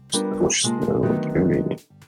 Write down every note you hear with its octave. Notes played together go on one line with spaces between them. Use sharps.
G3 B3 D4 F4 A#4
C3 G#3 A#3 F4 A5
D3 D#3 F#3 A3 B3 D#4